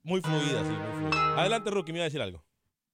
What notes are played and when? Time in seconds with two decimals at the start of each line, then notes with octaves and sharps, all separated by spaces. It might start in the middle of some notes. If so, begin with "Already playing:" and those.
0.24 D#3 B4
1.12 G#4 E6